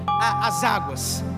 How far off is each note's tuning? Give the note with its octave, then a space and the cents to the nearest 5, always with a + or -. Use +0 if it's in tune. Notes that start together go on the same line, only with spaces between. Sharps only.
G#5 -10 D6 +0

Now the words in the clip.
a, as águas,